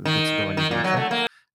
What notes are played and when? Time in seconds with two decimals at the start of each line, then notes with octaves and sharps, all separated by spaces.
0.05 D#3
0.57 D#3
0.71 A#2
0.84 F#3
0.97 A3
1.11 A#3